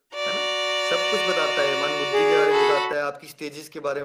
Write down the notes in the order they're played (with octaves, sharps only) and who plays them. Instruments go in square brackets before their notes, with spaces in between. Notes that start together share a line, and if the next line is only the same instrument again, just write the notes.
[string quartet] F#4 D5 A#5
[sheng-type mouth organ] G#4
[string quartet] F#4 A4 B5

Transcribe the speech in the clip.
है ना? सब कुछ बताता है, मन बुद्धि के बारे में बताता है, आपकी स्टेजेस के बारे